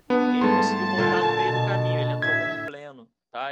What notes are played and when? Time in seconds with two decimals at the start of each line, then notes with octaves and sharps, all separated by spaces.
0.10 B3 D4
0.41 G#2 G3 A3 A5 C6
0.97 A#2 D3 F4
1.49 B2
2.22 A2 E5 G#6